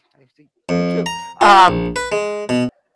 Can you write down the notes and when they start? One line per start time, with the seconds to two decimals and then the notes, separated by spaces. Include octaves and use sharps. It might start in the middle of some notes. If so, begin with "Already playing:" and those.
0.69 F2
1.06 A#5
1.41 F4
1.68 A#1
1.96 B4
2.12 G#3
2.49 B2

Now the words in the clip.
I see you too. Um,